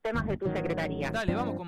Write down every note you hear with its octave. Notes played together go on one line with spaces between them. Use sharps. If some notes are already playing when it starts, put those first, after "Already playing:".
G1 D#2
A1 D#3 F#3
G2 F3 C4 D4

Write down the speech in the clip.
temas de tu secretaría. Dale, vamos con